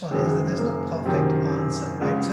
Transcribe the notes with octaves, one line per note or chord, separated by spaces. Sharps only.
F#1 F#2 D#3 G#3
G#3
A#3
F#1 F#2 C3 D#3 C4
C#2 C#3